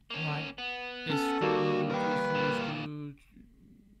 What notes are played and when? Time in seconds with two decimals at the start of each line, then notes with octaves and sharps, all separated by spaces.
0.10 A#3 C#4
0.58 B3
1.10 C#4 A4
1.42 D#2 G3 A#3 F#4
1.91 A#4 B4 G5
2.35 A#2 E3